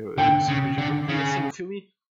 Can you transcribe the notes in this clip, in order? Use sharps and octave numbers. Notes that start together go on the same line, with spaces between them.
D3 G5
C#3
D3
C#3